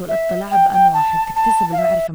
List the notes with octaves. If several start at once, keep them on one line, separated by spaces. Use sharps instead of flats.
E5
G5
G5
A5
A5
F5
E5